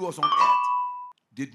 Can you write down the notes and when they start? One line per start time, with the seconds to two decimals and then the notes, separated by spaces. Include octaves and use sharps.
0.23 D6
0.32 C#6
0.41 B5